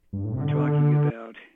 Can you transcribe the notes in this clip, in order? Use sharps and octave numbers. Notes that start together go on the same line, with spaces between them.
G2
A2
C3
D3